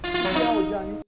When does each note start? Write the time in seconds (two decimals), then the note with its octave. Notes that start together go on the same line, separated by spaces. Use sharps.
0.04 F4
0.14 F4
0.25 F#3
0.35 D#4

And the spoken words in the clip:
Çünkü Ziya Hoca hani